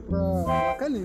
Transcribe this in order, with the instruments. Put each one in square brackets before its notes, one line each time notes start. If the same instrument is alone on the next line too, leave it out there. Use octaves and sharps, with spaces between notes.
[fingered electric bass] F2
[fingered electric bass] E2 [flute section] C5 E5 G5 C6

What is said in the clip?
про локальные